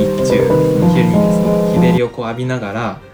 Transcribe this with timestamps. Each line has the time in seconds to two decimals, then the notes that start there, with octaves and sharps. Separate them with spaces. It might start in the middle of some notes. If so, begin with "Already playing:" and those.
Already playing: D#3 G3 C5
0.19 C3 C5
0.30 B4
0.39 A#4
0.50 D#3 B4
0.82 F3
1.13 G#3
1.45 G#3
1.76 F3